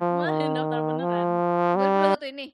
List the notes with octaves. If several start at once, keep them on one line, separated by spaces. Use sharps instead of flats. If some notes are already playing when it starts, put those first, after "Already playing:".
Already playing: F3
D#3
F3
G3